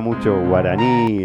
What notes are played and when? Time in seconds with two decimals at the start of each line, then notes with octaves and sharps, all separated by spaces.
0.11 C3 G#3
0.43 B2 D3 C#4
0.78 A#5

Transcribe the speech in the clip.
mucho guaraní,